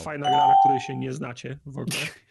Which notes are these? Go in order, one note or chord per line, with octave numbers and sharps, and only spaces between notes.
F#5
A5
G5